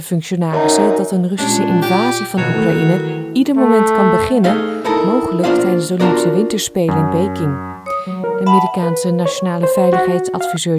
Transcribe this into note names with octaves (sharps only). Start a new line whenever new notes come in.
F#2 D#4
A#2 G#3 C#4 D4 G4
G4 G5
B2 D#3 F3 F#3
E3 A3 F#4
A3
A3 D#4 G#4 F5
D#4 E4 A4 A#4
A#3 D4 F4 C5 F5
D4 F4 F#4 A#4 D5
F#2
C#5 D#6
F#3
A#4
E5 F#5 A5 B5
B4
C#5
C5
F#4
F5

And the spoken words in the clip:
functionarissen dat een Russische invasie van Oekraïne ieder moment kan beginnen, mogelijk tijdens de Olympische Winterspelen in Peking. De Amerikaanse nationale veiligheidsadviseur